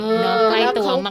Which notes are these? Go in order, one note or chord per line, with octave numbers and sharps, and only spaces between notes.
A4
A4
F4
G#4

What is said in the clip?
เนาะใกล้ตัว